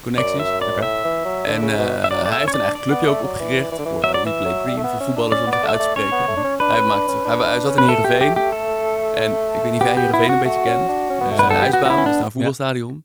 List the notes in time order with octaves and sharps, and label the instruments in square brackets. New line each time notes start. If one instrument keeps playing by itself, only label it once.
[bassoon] F#2 [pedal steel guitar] D5
[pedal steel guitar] E5
D5
[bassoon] A2 [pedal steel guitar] E5
[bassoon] E3
F#3
D3
C#3
B2
[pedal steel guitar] E5
[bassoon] F#3 [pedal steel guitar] D5
[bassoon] A3 [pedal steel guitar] D5
[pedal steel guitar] E5
[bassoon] C#4
[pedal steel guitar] C#5
D5
[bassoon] D4
[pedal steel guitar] D5
[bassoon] B3
A3
F#3
E3
E3
D3
E3
[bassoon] F#3 [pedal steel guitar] E5
[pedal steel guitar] D5
[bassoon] E3 [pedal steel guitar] E5
[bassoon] F#3
G3
A3
B3
C#4
D4
[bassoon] C#4 [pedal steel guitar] D5
[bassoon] B3
[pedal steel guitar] D5
[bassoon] A3
[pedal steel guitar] E5
[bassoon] A3 [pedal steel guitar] D5
[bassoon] C#4 [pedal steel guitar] C#5
[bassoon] B3
A3
D4
C#4
[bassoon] D4 [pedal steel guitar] B4
[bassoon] C#4
D4
C#4
D4
D4
C#4
[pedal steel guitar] B4
[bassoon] A3 [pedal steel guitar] A4
[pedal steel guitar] G4
G4
G4
A4
[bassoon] B3 [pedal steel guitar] G4
[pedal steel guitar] G4
E4
F#4
[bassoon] A3 [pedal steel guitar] F#4
[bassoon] C#4
D4
C#4
B3
A3
[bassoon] B3 [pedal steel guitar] B4
[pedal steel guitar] A4
G4
F#4
F#4
E4
C#4
D4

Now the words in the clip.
connecties. Oké. Okay. En uh, hij heeft een eigen clubje ook opgericht voor uh, We Play Green, voor voetballers om zich uit te spreken. Mm -hmm. hij, maakt zich, hij, hij, zat in Heerenveen. En ik weet niet of jij Heerenveen een beetje kent. Maar er is uh, een ijsbaan, er is daar een voetbalstadion.